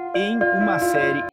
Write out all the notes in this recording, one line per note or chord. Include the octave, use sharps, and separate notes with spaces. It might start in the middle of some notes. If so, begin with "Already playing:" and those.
Already playing: F4 F#5
D5
F4 D5
E4
D5
F4
D5
F4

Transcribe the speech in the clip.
em uma série